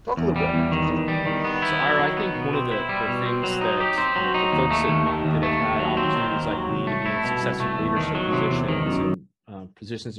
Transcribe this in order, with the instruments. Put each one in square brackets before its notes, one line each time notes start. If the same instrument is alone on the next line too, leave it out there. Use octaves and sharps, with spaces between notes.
[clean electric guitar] E2
G3
E2
D#3
E2
G3
D#3
B3
E4
F#3
D#3
B3
B2
C4
E4
G3
B2
C4
F#3
D#4
G4
C4
F#3
D#4
D#2
A3
D#2
D#3
D#2
A3
D#2
F#3
C4
D#3
D#2
F#3
C2
A3
E4
B2
C2
A3
E2
D#3
F#3
C3
E2
D#3
F#2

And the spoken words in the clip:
Talk a little bit about mentors, if you would. So, Ira, I think one of the the things that you know for folks that that have had opportunities like me to be in successive leadership positions and uh, positions